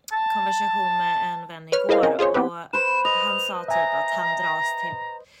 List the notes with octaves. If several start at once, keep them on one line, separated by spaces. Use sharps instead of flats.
A5
B4 C#5 F6
E4 G#4 A#4 C5 D#5 F5
C4 C#4 A#4 D#5
F4 G#4 C5 C#5
B3 C4 E4 G4 B4
B4 C5 E7
D#5 F7
E5 G#5 A#5